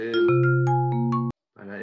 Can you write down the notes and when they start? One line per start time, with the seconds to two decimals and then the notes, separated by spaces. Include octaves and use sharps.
0.14 F4
0.29 C3
0.43 F6
0.67 G#5
0.92 A#3
1.12 C#6